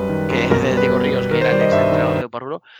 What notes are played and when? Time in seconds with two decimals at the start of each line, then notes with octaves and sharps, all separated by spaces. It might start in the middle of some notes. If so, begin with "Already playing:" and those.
Already playing: F#2 G3 B4
0.09 D#3
0.30 F#2
0.50 B2 A#4
0.71 G3
0.77 B4
0.91 B2
1.11 B2
1.31 D#3 A#4
1.41 C5
1.51 G3 D5
1.61 D#5
1.72 G2 E5
1.92 D#3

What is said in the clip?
que es de Diego Ríos, que era el ex entrenador de Oparrulo,